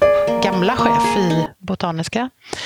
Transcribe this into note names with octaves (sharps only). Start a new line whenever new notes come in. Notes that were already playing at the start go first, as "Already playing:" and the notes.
G#4 D5
A#3
A#3
A#3
G#4
D#4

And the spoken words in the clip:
gamla chef i Botaniska.